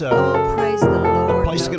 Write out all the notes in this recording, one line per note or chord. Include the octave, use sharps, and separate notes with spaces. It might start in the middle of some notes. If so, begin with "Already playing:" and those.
F#2 C#3 F#3 A#4
A4
G#4
F1 F2 C3 A#4
A4
B4
C3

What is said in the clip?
a oh, praise the Lord! place no to get